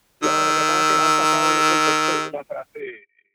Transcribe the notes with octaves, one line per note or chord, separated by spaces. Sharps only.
D#3 E6